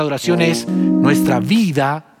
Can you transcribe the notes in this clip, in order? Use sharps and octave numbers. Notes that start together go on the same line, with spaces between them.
A#1 A#2
F#3 C4 D#4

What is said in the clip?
adoración es nuestra vida,